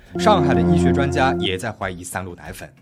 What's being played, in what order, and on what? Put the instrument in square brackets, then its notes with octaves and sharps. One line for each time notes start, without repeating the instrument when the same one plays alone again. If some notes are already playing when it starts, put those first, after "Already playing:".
[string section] F2 [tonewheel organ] F3 F4